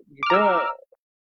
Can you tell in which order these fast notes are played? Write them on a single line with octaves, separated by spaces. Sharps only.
D6 F6 A#5 E6